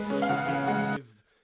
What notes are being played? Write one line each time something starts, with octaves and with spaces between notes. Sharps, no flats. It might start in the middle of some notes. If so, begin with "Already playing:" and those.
Already playing: G#3 B4
C#4
F5
C#3 F#5
C#3
G#3 F#5